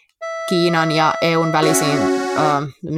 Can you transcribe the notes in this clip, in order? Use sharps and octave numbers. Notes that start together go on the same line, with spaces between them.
E5
C#4 F#4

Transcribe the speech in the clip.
Kiinan ja EUn välisiin äh,